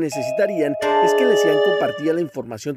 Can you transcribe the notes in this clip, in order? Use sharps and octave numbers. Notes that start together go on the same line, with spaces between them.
D#5 E5 G#5
D4 G#4 A#4 C5 D5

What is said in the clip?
necesitarían es que les sean compartida la información